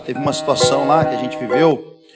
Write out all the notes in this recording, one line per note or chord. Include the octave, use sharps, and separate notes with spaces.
D#3 C#4
F#4 B4 D#5 G5
C#4
F#4 B4 D#5 G5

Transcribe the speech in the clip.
Teve uma situação lá que a gente viveu